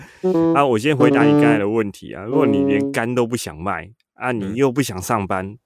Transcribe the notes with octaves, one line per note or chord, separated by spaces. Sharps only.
F#3
E3
D3
C#3
D3
C#3